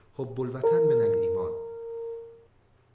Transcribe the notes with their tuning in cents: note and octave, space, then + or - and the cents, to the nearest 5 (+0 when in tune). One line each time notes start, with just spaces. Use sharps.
A#4 -20